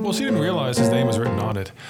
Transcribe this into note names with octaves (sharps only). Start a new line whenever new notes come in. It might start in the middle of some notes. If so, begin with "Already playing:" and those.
Already playing: A3
A2 F3
F2 C3 D#3 F#3 A#3
F2 C3 F3